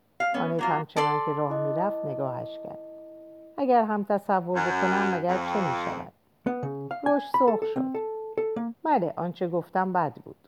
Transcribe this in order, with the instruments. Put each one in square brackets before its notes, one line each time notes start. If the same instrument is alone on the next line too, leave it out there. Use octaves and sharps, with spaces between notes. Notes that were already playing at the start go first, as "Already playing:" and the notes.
[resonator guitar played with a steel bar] F5
B3 C#4
F#3 A#3 F4
[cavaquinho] A4 D5 C6
[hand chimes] E4 D#5
[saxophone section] F#2
F2
[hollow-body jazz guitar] B3
C#3
F5
G#5
B5
A4
A4
C4
A4
A4
A#3